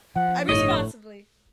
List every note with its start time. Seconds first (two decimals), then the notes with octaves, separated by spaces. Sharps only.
0.16 F3 F#5
0.49 G1 A2 F3 C#5 D#5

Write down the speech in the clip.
I mean- responsibly